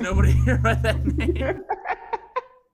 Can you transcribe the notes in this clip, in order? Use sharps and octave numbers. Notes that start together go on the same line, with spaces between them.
D2 B2